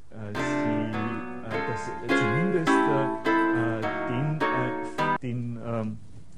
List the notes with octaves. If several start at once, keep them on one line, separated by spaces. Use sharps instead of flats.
C3 F3 A3 D4
A#2 F#3 B3
F3 G#3 C#4 F4 A4
G#3 C#4 F4 G#4 C5
A3 C#4 E4 G4
G#3 C4 E4 A4 C5
A2 F#3 A#3 D#4 F#4
A#3 D#4 F#4 A4 C#5
D#3 G3 B3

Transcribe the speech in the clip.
sie äh, dass zumindest den, den